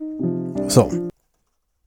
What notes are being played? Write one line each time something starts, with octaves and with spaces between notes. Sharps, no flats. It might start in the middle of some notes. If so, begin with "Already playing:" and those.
Already playing: D#4
C3 F3
C2 D4
F3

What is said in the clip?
So.